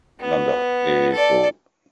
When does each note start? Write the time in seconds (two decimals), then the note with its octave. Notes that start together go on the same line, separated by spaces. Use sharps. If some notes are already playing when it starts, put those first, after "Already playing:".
0.21 B3
1.12 A4 D5